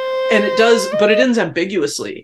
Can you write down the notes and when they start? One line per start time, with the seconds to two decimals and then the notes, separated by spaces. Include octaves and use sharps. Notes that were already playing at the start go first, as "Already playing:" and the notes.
Already playing: C5
0.92 D#5